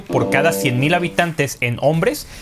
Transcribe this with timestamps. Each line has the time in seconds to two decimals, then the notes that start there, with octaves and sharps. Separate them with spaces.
0.09 F2
0.16 G2
0.62 G2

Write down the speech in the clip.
por cada 100.000 habitantes en hombres,